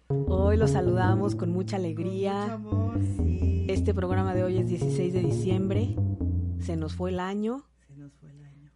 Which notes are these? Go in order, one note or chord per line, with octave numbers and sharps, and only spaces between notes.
C#3
E2
E2
F2
C#3
A#2
G2
A2
G2
G2
E2
F2
F2
G2
A2
A#2
C#3
A#2
C#3
A#2
A2
G2
G2
F2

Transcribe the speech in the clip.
Hoy los saludamos con mucha alegría. Con mucho amor, sí. Este programa de hoy es 16 de diciembre. Se nos fue el año, Se nos fue el año.